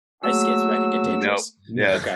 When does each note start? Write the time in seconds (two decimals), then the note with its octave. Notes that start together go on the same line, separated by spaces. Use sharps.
0.23 F#3 A3 A#3 G#4 E6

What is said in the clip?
ice skates, but that could get Nope. dangerous. Yeah, it's Okay.